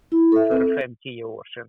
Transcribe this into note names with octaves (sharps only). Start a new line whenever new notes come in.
E4
A4 E5
C4